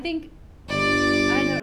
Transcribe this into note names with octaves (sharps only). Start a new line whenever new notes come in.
G1 D5